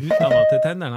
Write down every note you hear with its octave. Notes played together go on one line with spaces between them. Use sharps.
D#5
E5
D#5